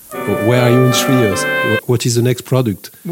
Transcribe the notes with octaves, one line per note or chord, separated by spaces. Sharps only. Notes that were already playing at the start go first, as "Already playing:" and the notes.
C3 F#3 B3 D5
B2 A3 C4
B2 G3 C4
D3 F#3 C4 C5